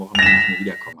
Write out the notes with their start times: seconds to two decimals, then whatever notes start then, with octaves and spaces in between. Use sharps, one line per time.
0.15 F7
0.19 A#6
0.22 E7
0.26 B6